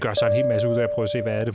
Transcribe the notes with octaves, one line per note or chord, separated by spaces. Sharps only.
D5